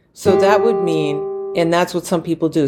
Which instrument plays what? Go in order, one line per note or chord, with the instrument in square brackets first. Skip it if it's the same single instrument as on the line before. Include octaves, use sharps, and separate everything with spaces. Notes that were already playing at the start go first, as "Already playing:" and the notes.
[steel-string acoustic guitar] G#3 G4